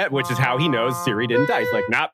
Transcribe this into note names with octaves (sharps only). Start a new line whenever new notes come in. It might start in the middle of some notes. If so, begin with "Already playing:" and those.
F3
B4